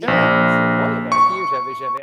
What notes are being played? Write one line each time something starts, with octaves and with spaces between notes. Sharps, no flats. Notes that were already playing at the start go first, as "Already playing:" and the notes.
A#1
C#6